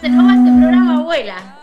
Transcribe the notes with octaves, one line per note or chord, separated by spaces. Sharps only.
B3